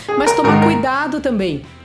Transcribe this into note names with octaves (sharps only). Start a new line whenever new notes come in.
G#4
A#4
G#2 D#3 A#4
A#4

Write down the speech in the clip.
mas tomar cuidado também,